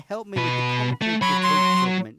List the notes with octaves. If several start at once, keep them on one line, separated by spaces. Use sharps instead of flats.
B2 B4
A3
F#3 C#5 B5
C6